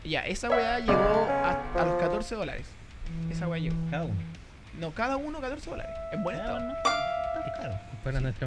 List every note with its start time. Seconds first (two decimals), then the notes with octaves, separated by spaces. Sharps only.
0.50 C#5 E5 F#5
0.88 B1 C#3 G#3 D5
1.28 C#4
1.75 F3
3.07 E3
5.72 E5
6.85 F5 D6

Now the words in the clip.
Ya, esa weá llegó a, a los 14 dólares. Esa weá llegó. Cada uno. No, cada uno 14 dólares. En buen Ya, estado. no es tan, tan caro. Para nuestra